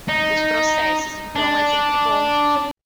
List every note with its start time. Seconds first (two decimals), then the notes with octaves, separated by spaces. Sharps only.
0.09 D#4
1.35 D4